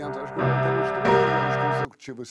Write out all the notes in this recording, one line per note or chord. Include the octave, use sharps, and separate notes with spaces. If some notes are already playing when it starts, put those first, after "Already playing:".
Already playing: C2 C3 G3
C2 C3 G3
C2 C3 G3 A#4